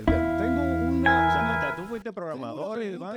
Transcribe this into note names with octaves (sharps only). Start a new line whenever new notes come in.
E2 E4 F5
A#4 B4 E5 G#5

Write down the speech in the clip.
Espera, te- tengo una, O sea, una- mientras tú fuiste programador, tengo el una banco,